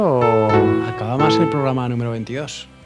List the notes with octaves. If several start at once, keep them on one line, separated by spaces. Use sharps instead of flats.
A4
A4
A2 E3 F#4
A2 E3 A4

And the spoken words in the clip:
o- Acaba más el programa número 22.